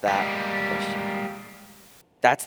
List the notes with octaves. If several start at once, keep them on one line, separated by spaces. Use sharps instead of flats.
G3 G#3 A#3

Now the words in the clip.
that question. That's